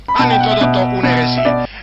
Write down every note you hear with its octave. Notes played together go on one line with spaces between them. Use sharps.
B5
B2 A5
G5
F#5
E5
B2
B2
E5
B2 D5